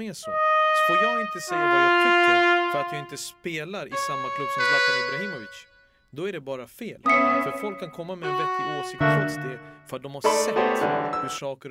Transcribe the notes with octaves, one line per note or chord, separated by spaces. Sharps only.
D#5
F4
C#5
B4
B3 C#4 E5 D#6 C#7
F#4
D3 A3 A#3 F#4 E5
A3 D#4 A4 D5 B5 C6
A3 B3 F#4 G4 C5 C#5
D3 E3 G3
E6